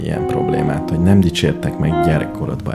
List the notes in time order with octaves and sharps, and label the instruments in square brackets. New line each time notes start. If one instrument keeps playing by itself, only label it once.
[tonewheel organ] C4 [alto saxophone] F#4
[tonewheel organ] C4
D#4
F3
F3
F3
D#4
C4
[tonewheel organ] D#4 [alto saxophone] F4
[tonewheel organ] G#2
G#2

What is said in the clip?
ilyen problémát, hogy nem dicsértek meg gyerekkorodba